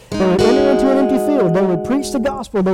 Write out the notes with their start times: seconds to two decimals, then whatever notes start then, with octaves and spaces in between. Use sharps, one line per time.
0.12 G#3 D#4
0.39 G#3 D#4 F#4